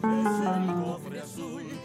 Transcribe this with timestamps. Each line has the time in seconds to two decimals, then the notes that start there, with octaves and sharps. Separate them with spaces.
0.04 A3
0.25 G#3
0.46 F#3
0.68 F3